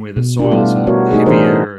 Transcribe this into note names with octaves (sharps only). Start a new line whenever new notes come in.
B2
D4 F4 G4
G3 A3 B3 E4 F4
B3 F#4 A#4 C#5
A3 D#4 G#4
E3 D4 G#4 A#4 C5